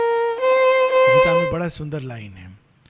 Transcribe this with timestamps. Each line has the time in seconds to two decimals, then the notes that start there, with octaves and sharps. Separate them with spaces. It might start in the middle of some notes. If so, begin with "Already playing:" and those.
Already playing: A#4
0.41 C5
0.92 C5